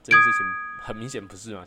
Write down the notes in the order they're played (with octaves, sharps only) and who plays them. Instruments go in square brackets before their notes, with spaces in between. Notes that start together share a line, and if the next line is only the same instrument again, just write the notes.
[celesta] D#6 G#6 D7